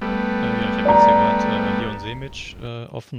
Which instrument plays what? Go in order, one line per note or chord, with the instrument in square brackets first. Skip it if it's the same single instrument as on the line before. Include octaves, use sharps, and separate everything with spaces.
[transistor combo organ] G3 A3 B3
[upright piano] D5 A#5